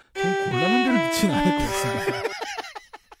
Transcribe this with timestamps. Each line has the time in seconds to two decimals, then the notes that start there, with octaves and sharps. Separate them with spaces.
0.16 G4
0.54 F#4
0.92 E4
1.31 D4
1.69 G3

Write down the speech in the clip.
좀 곤란한 데를 넣지는 않을 것 같습니다.